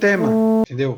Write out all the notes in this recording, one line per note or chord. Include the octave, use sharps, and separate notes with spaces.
A3